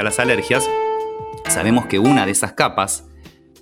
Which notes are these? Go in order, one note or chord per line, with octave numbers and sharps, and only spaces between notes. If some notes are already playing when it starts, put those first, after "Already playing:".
Already playing: G2 D3
A4
A#4
A4
A2 E3
G4